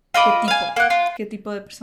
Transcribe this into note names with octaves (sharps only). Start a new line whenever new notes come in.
F4 D#5 B5 D6
F5 G#5
A#3 F#5
F4